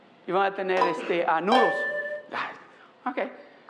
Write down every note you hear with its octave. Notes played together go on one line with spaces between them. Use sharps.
D#3 B5
C#5 D5 G5